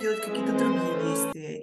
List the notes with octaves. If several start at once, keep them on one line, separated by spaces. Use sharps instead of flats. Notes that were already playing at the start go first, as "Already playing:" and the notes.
Already playing: E5
E3 G#3 C4
C5
E3 A3 C#4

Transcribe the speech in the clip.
делать какие-то другие действия.